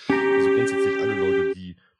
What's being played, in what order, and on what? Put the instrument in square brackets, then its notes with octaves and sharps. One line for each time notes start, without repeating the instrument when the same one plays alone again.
[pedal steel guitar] C#4 A#5 [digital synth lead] G4